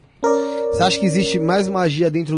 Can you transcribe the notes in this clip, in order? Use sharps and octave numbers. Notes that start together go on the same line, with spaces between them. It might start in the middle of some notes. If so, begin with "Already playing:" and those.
C#4 A#4 C#5 D5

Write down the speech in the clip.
Você acha que existe mais magia dentro